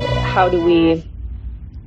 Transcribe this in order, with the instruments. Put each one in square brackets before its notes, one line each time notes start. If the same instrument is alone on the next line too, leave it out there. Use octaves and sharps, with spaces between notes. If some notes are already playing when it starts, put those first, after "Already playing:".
Already playing: [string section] B1 B2 F#3 B4
E2 E3 A3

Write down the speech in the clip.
how do we